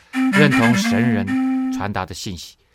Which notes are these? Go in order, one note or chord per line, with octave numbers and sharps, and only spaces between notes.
C4
G3
C4
A#3
G3
A#3
C4